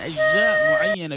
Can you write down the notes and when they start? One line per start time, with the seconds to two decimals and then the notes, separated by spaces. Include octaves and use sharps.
0.17 D#5